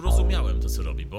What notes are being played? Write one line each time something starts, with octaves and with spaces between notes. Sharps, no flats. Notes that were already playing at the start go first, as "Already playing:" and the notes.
A#1